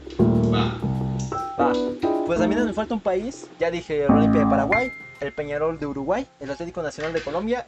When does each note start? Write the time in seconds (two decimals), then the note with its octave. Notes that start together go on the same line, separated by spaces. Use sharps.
0.19 D#2 A#2 G3 A3
0.83 C2
1.32 G5 E6
1.58 B3 D4 E4 B4
2.03 D4 E4 F4 G#4 D#5 G5
2.36 A3 D#4
4.09 A1
4.72 C7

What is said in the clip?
Va. Va. Pues a mí no me falta un país. Ya dije el Olimpia de Paraguay, el Peñarol de Uruguay, el Atlético Nacional de Colombia,